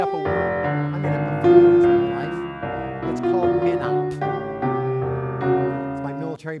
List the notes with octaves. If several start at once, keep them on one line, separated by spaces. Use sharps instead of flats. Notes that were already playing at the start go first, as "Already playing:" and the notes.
Already playing: G4
F1
D3
G#1
F3 F4
C#2
E3
C2
B2 E4
F4
F1 F4
F4
D3 F#4
A1 G4
C3 G4
E1
C#3 F#4